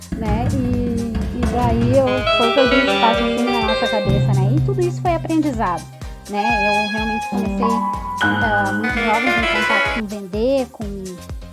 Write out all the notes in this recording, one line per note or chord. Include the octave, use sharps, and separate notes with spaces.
E4
A#1
G2
G1
G3
D2
D2
A#2
G#1
G#3
E5
G4
B4
C#4
G3
A#3
G4
C5
C3 B3
G#5
G3
G#5 B5 C#6
G#2 G#5 F#6 G7
B3
A#3
D4
F4
E4
B4
C#4
G#3